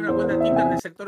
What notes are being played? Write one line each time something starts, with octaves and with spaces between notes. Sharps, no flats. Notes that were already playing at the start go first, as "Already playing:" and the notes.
Already playing: E3
E2 C5
C5
E2
E5
C3
G#5